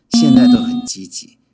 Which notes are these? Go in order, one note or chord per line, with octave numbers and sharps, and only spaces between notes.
A#3
B3